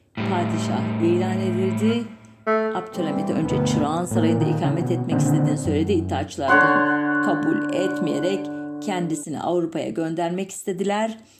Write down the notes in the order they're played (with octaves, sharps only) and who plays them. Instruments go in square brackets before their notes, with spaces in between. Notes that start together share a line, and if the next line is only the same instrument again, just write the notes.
[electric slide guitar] A2 G3
[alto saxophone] A3
[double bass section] E3 G3 C4
D2 G2 B2 D#3 F3 B3
[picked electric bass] A2 A#3
A#2 D#3
C#3 E3
B2
A#2 D3 D#3 C4
F#2
[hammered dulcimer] D3 C#5 F#5 C6